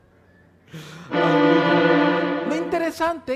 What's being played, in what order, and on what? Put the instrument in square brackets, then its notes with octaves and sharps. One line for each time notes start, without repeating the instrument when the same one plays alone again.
[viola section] E3 F3 D4 B4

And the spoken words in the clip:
Aleluya. Lo interesante